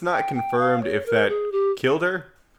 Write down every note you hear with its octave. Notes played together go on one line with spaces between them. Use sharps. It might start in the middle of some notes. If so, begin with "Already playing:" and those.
G5
G5
F5
C#5
A#4
G#4
G4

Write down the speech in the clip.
not confirmed if that killed her.